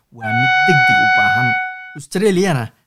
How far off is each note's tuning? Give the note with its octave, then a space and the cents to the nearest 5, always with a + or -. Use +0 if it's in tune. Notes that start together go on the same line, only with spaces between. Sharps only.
F#5 +10